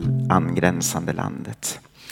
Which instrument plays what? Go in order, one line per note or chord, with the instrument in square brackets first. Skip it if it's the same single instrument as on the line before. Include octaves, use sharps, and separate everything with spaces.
[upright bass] C3 A3